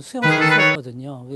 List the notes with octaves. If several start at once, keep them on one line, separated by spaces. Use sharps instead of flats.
D#3 B4
G#4
A4
B4
C#5